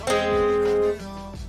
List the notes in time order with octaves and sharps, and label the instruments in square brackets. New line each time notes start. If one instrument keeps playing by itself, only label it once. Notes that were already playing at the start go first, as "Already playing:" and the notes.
[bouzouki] G#3 C4